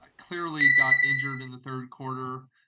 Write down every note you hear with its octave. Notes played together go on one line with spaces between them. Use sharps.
B6